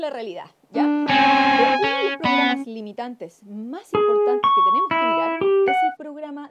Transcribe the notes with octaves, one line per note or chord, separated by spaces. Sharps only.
D4
C4 C#4 G#5
C#4
B3 C#4
G#4
C#6
E4
G4
F#5